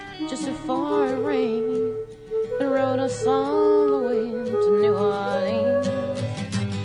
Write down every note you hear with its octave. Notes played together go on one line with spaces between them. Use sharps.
D#4
C#4
D#4
E4
G#4
B4
A4
G#4
A4
A4
B4
B4
C#5
B4
A4
G#4
B4
A4
B4
G#4
B4
C#5